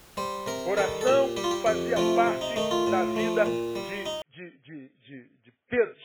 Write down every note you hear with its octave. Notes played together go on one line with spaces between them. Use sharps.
G3 C5
C3 A#4
D#3 G3 A4
A4
A#2 G4
G3 G4
F4
G4
F2 G4
C3 F3 A3 F4
C3
D#4
D#3 A3 D#4
F4
A2
F3 A3
A#2
G3
D#4